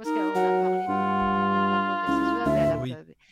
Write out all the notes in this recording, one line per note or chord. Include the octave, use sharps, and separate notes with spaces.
D#4 A#4
F#3 F#5
G2 F4
C#2 E4
D2 E5